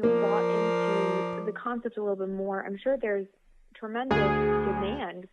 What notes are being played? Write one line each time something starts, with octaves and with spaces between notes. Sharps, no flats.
F3 A#3 A#4 D5
D2 G#4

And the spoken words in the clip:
know, bought into the concept a little bit more, I'm sure there's tremendous demand